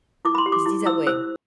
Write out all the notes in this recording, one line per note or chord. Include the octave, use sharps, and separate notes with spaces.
E4 D6
B5
C6
G4
D6
E4
E4 E6
C5 E6